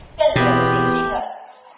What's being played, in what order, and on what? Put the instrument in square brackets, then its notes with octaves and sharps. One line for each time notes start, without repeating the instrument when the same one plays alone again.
[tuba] E2 [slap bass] B2 [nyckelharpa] B3 C4 [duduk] G4